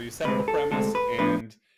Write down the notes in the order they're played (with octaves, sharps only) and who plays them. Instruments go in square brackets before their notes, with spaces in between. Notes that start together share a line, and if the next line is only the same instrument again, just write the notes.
[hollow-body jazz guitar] D2 C3 G#3 C4 B4
A4
D2 C3 G#3 C4 A4
B4
A2 F3 B3 D4 B4